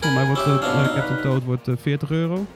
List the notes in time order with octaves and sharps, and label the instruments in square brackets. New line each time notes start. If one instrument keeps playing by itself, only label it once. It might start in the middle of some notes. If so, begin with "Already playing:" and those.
[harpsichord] A#4 B5 [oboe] G#5
[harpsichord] C#4 G4 E5 [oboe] E6
[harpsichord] B2 C#4 D4 [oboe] F5
[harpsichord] D#4
[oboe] B4